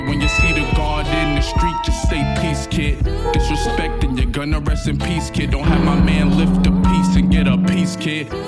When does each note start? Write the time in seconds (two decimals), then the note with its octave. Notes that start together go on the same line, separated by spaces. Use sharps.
0.19 A3 E6
0.61 F#4 A#4
1.04 E4 G4
1.46 A#5
1.81 E4
2.12 A3 F5
3.25 A#4 G#5
3.65 A#3
5.64 F#2 E3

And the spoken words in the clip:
When you see the guard in the street, just say peace, kid. Disrespect and you're gonna rest in peace, kid. Don't have my man lift a piece and get a piece, kid.